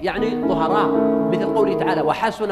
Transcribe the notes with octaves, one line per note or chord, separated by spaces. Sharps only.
D#3 B3
A3 C#4 E4
D#3 C#4
A3 E4
D#3
A3 E4
D#3 G#4
E4
D#4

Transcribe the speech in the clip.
يعني ظهراء مثل قوله تعالى وحسن